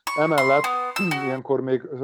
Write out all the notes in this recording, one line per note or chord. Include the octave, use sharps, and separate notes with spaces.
C#6
C6
B3
E6
F#4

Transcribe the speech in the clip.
Emellett ilyenkor még